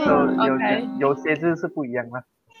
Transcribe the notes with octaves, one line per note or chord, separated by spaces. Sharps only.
E3 F#3 C4 D#4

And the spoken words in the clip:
有些有些字是不一样的。